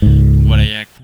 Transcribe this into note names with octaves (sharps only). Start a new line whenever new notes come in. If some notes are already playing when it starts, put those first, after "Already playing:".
C#2 G#2